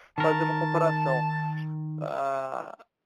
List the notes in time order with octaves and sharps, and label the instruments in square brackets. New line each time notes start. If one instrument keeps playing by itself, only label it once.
[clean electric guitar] D#3 A#4 [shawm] A5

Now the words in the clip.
fazer uma comparação. Ah,